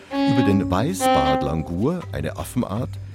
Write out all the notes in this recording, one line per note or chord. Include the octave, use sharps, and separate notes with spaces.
C#4
C4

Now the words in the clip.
über den Weißbartlangur, eine Affenart,